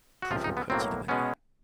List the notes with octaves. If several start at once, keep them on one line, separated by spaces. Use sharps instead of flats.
F#4
C#2 C3 F3 F4
D#4
B3
B1 A2 F#3 A#3 C4
B2 G#3 B3 C#4